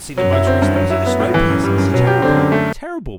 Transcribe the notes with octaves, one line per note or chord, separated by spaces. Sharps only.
F#2 F#3
E4
C4
G2
F#3
E4
B3
A2
G2 E3
F#2
G2 G3
F#2
B2 F#3
G4
D3 C4
F#2
A3